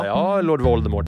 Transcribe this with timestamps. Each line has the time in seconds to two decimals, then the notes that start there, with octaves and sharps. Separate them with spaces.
0.15 G3
0.64 D#2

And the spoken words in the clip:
där? Ja, Lord Voldemort.